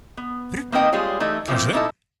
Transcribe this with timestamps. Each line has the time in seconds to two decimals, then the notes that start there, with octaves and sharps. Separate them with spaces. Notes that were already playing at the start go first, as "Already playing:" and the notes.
0.17 B3
0.72 A#3 C4 D#4 B4 D#5 G5
0.92 G3 G#3 F4 G#4 C#5
1.20 E3 A3 D#4 E4
1.48 E3 F3 A3 A#3 C4
1.73 A#2 A3 D#4 E4 A4 A5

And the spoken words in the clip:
Kanske det?